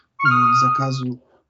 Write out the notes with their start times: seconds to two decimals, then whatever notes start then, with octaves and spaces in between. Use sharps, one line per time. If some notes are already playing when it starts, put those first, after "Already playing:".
0.20 C#6
0.25 F6
0.31 D#6